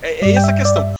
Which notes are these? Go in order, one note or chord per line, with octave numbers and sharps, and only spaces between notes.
G2 G3 D5
G5
E5
D5
E5